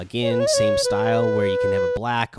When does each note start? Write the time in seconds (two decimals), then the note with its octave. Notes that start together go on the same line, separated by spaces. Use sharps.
0.22 C#5
0.31 B4
0.40 C#5
0.46 D#5
0.54 C#5
0.84 B4